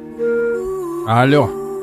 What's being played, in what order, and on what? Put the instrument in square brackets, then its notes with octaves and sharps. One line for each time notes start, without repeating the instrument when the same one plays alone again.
[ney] A#4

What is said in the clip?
Алло,